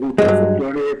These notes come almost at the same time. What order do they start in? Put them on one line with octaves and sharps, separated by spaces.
G#3 E2 G2 F#3